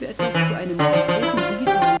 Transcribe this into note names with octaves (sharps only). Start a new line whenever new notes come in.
F3
E3
D3
F3
F3
E4
F4
G4
F4